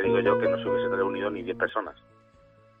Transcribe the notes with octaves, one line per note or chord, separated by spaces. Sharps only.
A#2 A#3 A#4
B4
C#5
B4